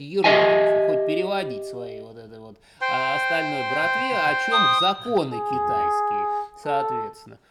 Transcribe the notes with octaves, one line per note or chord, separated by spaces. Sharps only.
G4 D#5 E5 G#5
C5 G5 C6
D#6
G#4
A4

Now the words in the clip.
иероглифы, хоть переводить свои вот это вот а остальной братве, о чем законы китайские, соответственно.